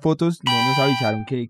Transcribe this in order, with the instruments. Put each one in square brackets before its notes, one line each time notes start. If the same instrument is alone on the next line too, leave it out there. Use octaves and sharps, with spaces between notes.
[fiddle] G5 [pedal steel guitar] B5